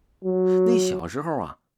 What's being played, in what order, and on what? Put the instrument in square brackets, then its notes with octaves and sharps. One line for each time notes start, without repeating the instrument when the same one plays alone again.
[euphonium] F#3